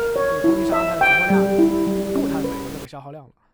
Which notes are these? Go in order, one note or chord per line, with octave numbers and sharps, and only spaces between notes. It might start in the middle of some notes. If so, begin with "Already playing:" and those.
Already playing: A#4
C#5
E4
E5
G5
G3
E4
G3
C#4
B4